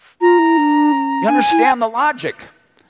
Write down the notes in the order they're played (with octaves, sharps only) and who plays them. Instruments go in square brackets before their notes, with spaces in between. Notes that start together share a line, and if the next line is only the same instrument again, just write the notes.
[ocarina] F4 [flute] A#5
[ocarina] E4
D4
C#4
[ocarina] D4 [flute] G#5
[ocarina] E4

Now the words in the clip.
You understand the logic?